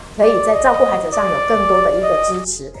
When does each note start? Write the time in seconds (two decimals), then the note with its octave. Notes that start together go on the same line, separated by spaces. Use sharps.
0.22 D5
0.53 D#5
1.13 D5
2.03 D#5